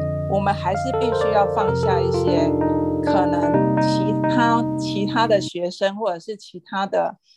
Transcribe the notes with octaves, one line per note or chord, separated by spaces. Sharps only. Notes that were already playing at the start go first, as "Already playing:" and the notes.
Already playing: F2 D3 F3 D#5
F5
A4
A#4
C5
D5
A4
F2 C3 F3 A#4
A4
G4
F4
D4
D#4
D#4
D4
D4
C3 G3 A#3 D#4
D#4
D#4